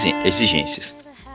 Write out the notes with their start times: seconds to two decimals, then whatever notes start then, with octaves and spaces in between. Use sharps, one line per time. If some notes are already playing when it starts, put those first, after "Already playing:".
Already playing: D4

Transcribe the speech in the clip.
exigências.